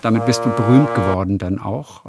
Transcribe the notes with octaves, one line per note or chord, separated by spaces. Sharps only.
A#2
A#2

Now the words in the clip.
Damit bist du berühmt geworden dann auch.